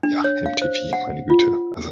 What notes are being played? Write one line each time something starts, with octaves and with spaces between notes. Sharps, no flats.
D4
C#5
F5
C5
F#5
F4